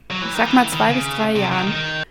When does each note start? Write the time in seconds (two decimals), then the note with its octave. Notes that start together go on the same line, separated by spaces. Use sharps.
0.11 F#3
0.22 E3
0.34 D#3
0.47 E3
0.73 D#3
0.89 C#3
1.36 C3
1.51 D#3
1.67 D#3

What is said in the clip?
ich sag mal, zwei bis drei Jahren